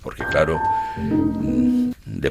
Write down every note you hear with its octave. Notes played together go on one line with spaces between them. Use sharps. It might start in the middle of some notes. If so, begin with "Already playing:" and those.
G6
A5
F1
D#4
B3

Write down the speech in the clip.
porque claro, mm, de